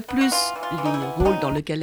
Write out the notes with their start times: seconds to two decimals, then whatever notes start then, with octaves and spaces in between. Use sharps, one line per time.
0.08 B3
0.21 F#4
0.31 E3 F4
0.56 E3
0.63 F4
0.78 E3
0.85 D#4
0.94 E4
1.02 B3
1.20 D4
1.25 C#4 D#4